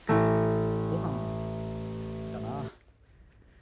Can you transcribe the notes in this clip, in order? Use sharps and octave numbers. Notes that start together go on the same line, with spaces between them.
A1 A3 A#6